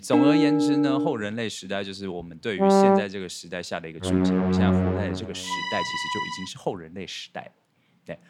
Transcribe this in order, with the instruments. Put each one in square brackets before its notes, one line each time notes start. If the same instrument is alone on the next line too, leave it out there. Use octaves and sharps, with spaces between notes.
[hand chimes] D4 A#4
[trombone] G3
[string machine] F#2
B5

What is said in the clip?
总而言之呢，后人类时代就是我们对于现在这个时代下的一个注解。我们现在活在的这个时代，其实就已经是后人类时代了。